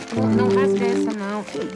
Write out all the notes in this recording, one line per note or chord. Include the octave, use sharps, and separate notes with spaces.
A2
G3
G3
G3
G3
D4